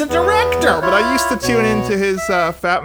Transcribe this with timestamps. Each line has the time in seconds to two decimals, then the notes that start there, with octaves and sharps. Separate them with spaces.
0.09 E2 B3
0.82 E4 F4 C#5
1.43 B2 C#5
2.17 E5